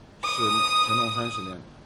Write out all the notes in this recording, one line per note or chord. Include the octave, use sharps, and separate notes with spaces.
D#6